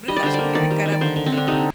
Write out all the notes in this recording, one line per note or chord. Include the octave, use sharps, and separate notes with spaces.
G3 D#5
D5
D3 C5
A#3 D5
D#3 D5
G3
D#3
D5
D3 C5
D3
C4
D3
D4
C3 D#4